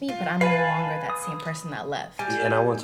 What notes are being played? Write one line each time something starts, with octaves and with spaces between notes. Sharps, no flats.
F4
B4 F5 G#5 A5
D#6
G3 G#5